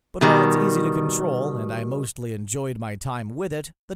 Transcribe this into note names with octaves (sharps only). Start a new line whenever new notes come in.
B2 D#3 G3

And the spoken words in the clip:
But while it's easy to control and I mostly enjoyed my time with it, the